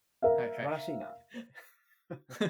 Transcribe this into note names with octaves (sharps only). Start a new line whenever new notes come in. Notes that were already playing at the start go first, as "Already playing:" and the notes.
A#4 E5 F5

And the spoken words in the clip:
な。はい、はい、素晴らしいな。